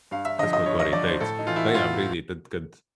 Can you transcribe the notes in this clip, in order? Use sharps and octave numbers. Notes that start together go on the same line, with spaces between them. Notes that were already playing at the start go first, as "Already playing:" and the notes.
G2 F5
E5
D3 F3 D#5
D#5
G2 C#5
D#5
D3 F3 D5
C5
A2 A4
D#4
E3 F4
E4
F#4
A2 F4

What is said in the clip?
tas, ko tu arī teici, tajā brīdī, tad, kad